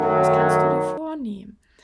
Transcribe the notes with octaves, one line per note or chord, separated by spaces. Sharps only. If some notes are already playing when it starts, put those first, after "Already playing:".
Already playing: F#2 D#3 F#3 A3